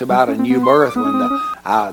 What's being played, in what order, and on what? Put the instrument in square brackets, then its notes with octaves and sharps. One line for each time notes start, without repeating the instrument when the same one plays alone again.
[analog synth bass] G3
C#4
C4
B3
[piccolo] C6
C#6
D6
[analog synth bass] B3 [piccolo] D#6
[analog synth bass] C#4
C4
B3
C#4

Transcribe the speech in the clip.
about a new birth, when the, uh,